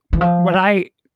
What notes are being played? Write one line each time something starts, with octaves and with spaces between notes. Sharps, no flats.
D#3
F3